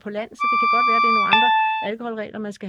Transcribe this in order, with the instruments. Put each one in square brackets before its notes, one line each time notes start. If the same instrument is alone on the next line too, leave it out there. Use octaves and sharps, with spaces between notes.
[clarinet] D6
[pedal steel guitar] A5